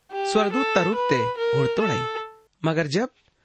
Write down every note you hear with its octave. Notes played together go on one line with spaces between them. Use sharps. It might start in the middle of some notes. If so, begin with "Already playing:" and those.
G4
A4
B4
A#4
A4